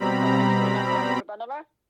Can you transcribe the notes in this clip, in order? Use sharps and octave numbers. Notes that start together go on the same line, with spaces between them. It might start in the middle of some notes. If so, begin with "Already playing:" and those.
Already playing: B2 G3 C4 A#5 B5
A#5